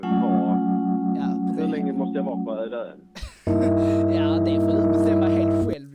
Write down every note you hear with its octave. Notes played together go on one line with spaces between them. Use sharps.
F#3 G#3 A3 C#4 F4 F#5
G2 A#3 D#4 E4